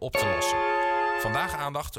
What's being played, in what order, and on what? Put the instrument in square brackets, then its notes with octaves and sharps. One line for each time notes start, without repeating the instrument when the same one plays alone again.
[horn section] F4 G#4 [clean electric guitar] C#5 [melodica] A5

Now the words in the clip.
op te lossen. Vandaag aandacht